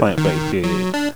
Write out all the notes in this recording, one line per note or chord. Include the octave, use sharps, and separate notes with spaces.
D#3
F#3
D4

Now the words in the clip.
Plant based. Yeah, yeah.